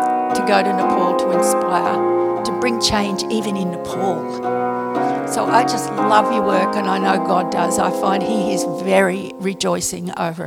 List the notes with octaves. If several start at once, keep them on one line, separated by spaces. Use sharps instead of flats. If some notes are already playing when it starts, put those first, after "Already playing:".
Already playing: D#3 F#3 B3
D#3 F#3 B3
F3 G#3 C4 D#4
F3 G#3 C4 D#4
A#2 F3 G#3
A#2 F3 G#3
C#3 F3 G#3
C#3 F3 G#3
B2 F#3 B3
B2 F#3 B3
C#3 F#3 A#3 D#4
C#3 F#3 A#3 D#4
D#3 G#3 C4 D#4
D#3 G#3 C4 D#4
E3 G#3 C4
E3 G#3 C4
D3 F3 A#3 D4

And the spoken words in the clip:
to go to Nepal to inspire, to bring change even in Nepal. So I just love your work, and I know God does. I find He is very rejoicing over